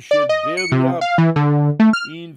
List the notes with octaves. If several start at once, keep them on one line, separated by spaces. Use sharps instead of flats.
D5
D#5
C#7
C3
F5
E3
D3
A3
F6